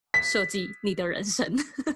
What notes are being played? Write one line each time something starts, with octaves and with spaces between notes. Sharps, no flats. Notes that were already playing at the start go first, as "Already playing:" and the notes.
B6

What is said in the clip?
设计你的人生。